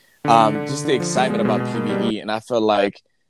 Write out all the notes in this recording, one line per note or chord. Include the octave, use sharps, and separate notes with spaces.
D3
D3
D3
D3
D3
F3
G#3
G#3
B2
B2
A#3
G3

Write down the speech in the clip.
Um, just the excitement about PVE, and I feel like